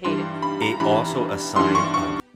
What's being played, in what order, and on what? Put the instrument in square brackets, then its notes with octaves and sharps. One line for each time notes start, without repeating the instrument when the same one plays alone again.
[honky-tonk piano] G2 E3 G3 C6
B5
A#5
G2 E3 G3 B5
G2 E3 G3 C6
C#6
C#6